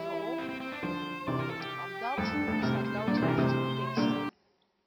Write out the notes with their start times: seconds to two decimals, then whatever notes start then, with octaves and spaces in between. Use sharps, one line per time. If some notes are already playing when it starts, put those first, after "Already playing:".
Already playing: E3 G3 E4
0.38 C4
0.49 C4
0.60 C4
0.72 D4
0.83 D3 F3 C5
1.28 C3 E3 D5
1.39 A#4
1.50 A4
1.61 G4
2.18 F2 A2 A4
2.33 G2
2.48 F2 A2
2.63 A2 C3 A#4
2.74 C5
2.85 C5
2.97 A4
3.08 A#2 D3 D5
3.18 C3 E3 C5
3.28 A#4
3.37 A2 C3 C5
3.97 A#2 D3 G4